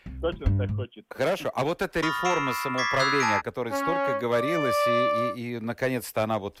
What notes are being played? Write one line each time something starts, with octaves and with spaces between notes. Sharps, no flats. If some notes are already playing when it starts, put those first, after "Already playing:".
C2
E4
G2
G#2
B5 C#6 D#6 F6 A6 A#6
B5 C#6 E6 C7 D7 E7
C#6 D6 G#6 A6 B6 C7
B5 D#6 E6 F#6 G#6 C7
G#5 A5 D#6 A#6 D7
C#4
D5